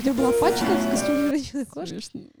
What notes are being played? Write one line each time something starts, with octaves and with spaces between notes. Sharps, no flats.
F4 A#4
B3 D#4 F4
F#3 A3 B3 C#4 E4 F4
G3